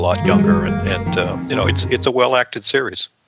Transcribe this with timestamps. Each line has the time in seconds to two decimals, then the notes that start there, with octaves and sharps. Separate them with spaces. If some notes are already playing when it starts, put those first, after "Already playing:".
Already playing: F#2
0.12 A#3
0.21 D#3 F#3
0.30 G#3
0.44 G#3
0.49 F#1 F#3
0.68 A#3
0.78 F#1
0.87 A#3
1.06 D#3 F3
1.18 D#3
1.24 C#3
1.34 C4
1.52 C3
1.62 F#2 C#3
1.81 D#3